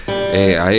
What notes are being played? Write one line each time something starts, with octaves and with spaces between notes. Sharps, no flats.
G3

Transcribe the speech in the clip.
Eh,